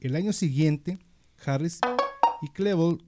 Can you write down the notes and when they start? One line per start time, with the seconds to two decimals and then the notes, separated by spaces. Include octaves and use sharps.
1.83 B3
1.99 C#5
2.23 A#5